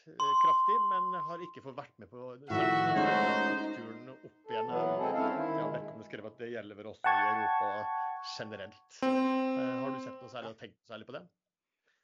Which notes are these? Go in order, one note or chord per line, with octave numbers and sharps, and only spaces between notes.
C6
A2 D#3 F3 F#4 E5
G#3 A3 C#4 D#4 C5
A4
E3 F#3 B3
G#3 C4 G#4 A4
G2 C4 C#4 E4 A4 F5
D#3 E4
A#2 D#3 G#3
F#5 G5 A5 C#6 G#6
C4